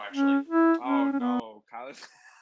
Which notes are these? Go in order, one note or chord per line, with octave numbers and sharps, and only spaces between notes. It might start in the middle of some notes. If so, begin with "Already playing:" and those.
C#4
E4
C#4
C#4
B3